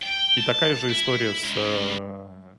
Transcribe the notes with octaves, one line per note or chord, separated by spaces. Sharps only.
G5
A5
E4
C#2 C#3